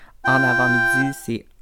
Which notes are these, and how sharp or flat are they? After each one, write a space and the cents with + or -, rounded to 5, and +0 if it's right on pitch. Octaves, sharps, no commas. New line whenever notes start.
F4 -25 G5 +0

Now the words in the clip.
en avant-midi, c'est